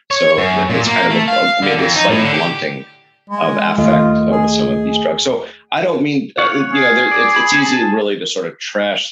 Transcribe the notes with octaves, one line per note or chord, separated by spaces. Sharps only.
C#5
F#2
A#2
A#3
A3
F5
D3
F2
D#4
A2
D3
G4
G#3
D#2 A3 F4 D#5
G#4
F4 C#5 F#5
G#4
D5
B5
C#4
G#5 A5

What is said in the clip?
So that's kind of a, maybe a slight blunting of affect uh, with some of these drugs. So I don't mean uh, you know it's it's easy really to sort of trash